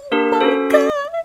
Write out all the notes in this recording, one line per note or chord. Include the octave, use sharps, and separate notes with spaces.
A#3 D4 G4 A#4
C#4 F#4 A4 C5
C#4 F#4 A4